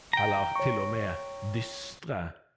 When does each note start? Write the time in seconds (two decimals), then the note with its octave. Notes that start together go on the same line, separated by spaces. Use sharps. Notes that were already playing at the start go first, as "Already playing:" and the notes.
0.13 G5 A#5
0.56 C#5 C#6